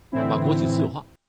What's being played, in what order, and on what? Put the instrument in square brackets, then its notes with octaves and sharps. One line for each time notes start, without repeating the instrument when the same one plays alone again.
[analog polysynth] A2 D3 E3 C4 E4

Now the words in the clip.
把国企私有化，